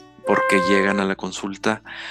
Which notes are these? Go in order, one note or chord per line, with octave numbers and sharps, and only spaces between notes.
C5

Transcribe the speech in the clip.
porque llegan a la consulta